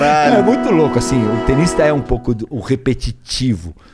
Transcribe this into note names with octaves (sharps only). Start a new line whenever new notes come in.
F#2 B3 E4 F#5